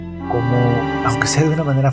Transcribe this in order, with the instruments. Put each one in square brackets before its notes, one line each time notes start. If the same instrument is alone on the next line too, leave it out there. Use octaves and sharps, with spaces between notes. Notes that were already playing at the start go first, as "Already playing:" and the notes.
[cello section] D3 [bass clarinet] C#4 [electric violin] G4 B5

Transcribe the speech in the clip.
como, aunque sea de una manera